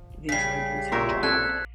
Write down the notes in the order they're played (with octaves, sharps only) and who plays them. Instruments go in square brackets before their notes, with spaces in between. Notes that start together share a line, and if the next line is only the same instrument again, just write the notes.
[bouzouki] C#3 G3 [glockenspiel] B6 C7
[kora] A#2 A#4 E5 [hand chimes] C6 C#6
[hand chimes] C4 G#6 B6 [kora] A4 [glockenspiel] F#6